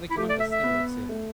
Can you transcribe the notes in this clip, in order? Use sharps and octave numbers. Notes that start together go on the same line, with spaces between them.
E4
A3 G4
D5
E5
E5
B3
A3